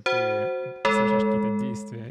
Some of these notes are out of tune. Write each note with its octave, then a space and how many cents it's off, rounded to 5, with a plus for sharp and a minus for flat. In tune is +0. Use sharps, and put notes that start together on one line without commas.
F#4 +0 C5 +0 F#5 +25
G#3 +0 A4 +0 C#5 +0